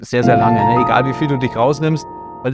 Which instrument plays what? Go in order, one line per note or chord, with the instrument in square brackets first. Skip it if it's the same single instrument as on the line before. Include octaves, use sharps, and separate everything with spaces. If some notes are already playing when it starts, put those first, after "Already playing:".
[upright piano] C2 A#2 F3 A3 [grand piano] F5
[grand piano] A5
A#5
D#6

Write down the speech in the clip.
sehr, sehr lange. Ne? Egal wie viel du dich rausnimmst, weil